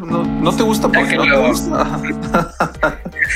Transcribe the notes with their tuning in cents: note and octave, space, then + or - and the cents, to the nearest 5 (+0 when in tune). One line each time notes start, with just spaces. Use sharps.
D3 +35 A3 +0 C#4 +0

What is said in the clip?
¿No, te gusta porque no te gusta?